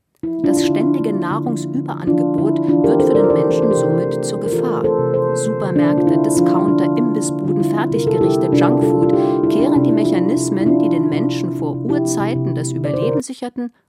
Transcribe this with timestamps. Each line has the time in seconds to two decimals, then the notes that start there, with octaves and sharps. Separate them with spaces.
0.23 F3 E4
0.39 A#3
0.44 D4 F4
0.54 D3 F4
0.64 D3 E4
0.85 F3
1.00 A#3
1.15 D3
1.31 D3
1.47 F3
1.62 A#3
1.77 D3
1.92 D3
2.07 F3 D4 F4
2.23 A#3
2.38 D3 E4
2.53 D3
2.68 E3 D4 F4
2.84 A3 G4 A#4
2.99 C4 A4 C5
3.15 C3 A#4 D5
3.24 C5
3.30 E3 A#4 D5
3.45 A3
3.51 A4 C5
3.61 C4 C5
3.71 G4 A#4
3.77 C3
3.92 E3
4.07 A3
4.23 C4
4.38 C3
4.46 A#4
4.52 E3 F4 A4
4.68 A3
4.83 C4 A4 C5
4.99 C3
5.14 F3 A4 C5
5.29 A#3
5.45 D3
5.60 D3
5.75 F3 D4
5.92 A#3
5.98 F4
6.06 D3 E4
6.22 D3
6.37 F3 D4 F4
6.52 A#3
6.67 D3 D4
6.83 D3
6.98 F3
7.14 A#3
7.29 D3
7.44 D3 F4
7.60 G3 E4
7.76 C4
7.91 C3 A#4
8.06 C3 A4
8.21 G3 E4 G4
8.37 C4
8.52 C3 D4 F4
8.67 C3
8.82 G3 F4 A4
8.98 C4 F4
9.13 C3 E4 G4
9.29 C3
9.43 G3 E4
9.59 C4 D4
9.75 C3 D4
9.89 C3 E4
10.05 F3 D4 F4
10.21 C4
10.36 C3
10.51 C3
10.60 E4
10.66 F3 D4 F4
10.83 C4
10.97 C3
11.13 C3
11.28 F3
11.44 C4
11.59 C3
11.74 C3
11.89 F3 E4 G4
12.05 C4
12.20 C3
12.35 C3
12.51 A3
12.67 C4
12.81 D3 D5
12.94 D3 C5
13.02 A#4